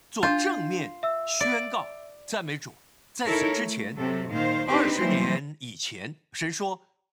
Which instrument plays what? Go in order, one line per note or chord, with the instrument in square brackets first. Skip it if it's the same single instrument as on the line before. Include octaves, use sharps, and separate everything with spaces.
[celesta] D4 G6 [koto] F4
[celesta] E5 E6
[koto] D5
[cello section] D#4 E4 A4 A#4 C#5
A3
C3 F#3 A4
A#2 D#3 C5 F5
C4 D4 D#4 G4 B4 C5
E3 F#3 G3 A#3 C4 C5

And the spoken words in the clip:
做正面宣告，赞美主。在此之前，二十年以前，神说